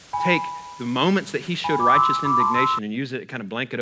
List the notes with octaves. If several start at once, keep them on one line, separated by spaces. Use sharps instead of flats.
G#5 B5
G#5 B5
B5 D6
C6 E6
B5 D6
A5 C6
C6 E6